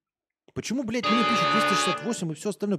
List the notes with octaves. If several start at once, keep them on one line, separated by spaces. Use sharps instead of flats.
D2 D4 G#4 C#5 D#6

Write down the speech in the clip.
Почему, блядь, мне пишут 268 и все остальное?